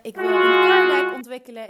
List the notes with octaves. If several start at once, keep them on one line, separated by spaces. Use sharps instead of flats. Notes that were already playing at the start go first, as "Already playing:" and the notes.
G#3 F4 F#4